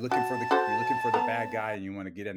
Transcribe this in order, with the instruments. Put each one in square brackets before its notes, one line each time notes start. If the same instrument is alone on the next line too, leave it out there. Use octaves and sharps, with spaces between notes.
[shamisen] F#4 [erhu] A5
[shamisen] F#4 A4 C5
B3 A#5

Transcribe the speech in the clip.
looking for the you're looking for the bad guy, and you want to get in